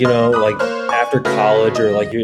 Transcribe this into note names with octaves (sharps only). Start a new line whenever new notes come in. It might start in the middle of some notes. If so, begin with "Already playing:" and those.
D#5 C6 F6
B5 D6 D#6 F#6
A#3 C5 C#5 F6
D5 G#5 C#6
C#3 A3 F#4 B4 F6 A#6
D#5